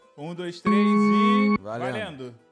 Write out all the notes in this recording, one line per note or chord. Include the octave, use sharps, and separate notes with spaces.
G#3 C#6